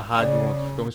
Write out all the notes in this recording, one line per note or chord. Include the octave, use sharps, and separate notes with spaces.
C#3 D5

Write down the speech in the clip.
rádio ontem. Ficamos